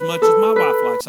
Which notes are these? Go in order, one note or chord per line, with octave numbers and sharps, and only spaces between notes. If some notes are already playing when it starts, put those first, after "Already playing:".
Already playing: B4
A4
B4